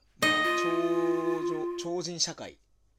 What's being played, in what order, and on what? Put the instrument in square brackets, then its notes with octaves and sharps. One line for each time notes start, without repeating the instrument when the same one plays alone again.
[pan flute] D#4 [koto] D#5
[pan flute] F4